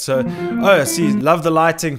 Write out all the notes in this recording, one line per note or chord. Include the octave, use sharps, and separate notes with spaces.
A#3
F3
F4
A#3
F#3
E4
G#3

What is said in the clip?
So, oh, I see, love the lighting.